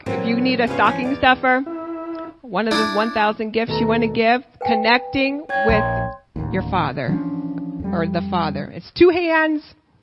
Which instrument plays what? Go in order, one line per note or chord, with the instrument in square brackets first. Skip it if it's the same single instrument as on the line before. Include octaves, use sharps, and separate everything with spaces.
[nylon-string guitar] A#2 D3 E3 F#3 A#3 C4
C#3 B3 C#4 F4 C#5 F5
E3 F3 C#4
E2 D5 F5
[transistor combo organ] E4
[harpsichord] D4 E4
[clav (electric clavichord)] D#2 B2 A3 A4 E5 A#5
[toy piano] B4 G5 G#5
[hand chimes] C#5 G5 G#6
[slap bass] A#1 [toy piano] C6
[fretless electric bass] D1 A1 D#2
E3 F3 C#4 D4
F2 G3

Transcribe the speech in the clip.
If you need a stocking stuffer, one of the 1,000 gifts you want to give, connecting with your father or the father. It's two hands